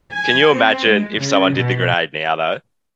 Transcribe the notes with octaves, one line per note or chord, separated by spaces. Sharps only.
G#5
C4
G#3
C#3
B2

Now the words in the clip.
Can you imagine if someone did the grenade now though?